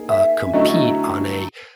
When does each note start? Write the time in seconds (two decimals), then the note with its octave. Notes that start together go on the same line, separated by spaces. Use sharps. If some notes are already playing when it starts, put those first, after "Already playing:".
Already playing: A#3 D#4 G#4
0.09 E5
0.53 D3 F#3 A3 C#4 E4 D#5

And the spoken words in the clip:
uh, compete on a